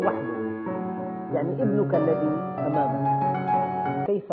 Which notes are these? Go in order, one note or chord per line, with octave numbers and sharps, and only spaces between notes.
A2 C#5
A2
F#3
F#3
C#3
C#3
F#3 D5
F#3
C#3 E5
G#5
C#3
G#5
F#3 G#5
F#5
G#5
F#3
C#3 F#5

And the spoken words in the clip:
وحده. يعني ابنك الذي أمامك. كيف